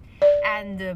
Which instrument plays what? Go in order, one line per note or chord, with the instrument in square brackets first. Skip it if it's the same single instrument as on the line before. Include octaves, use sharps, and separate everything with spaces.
[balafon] D5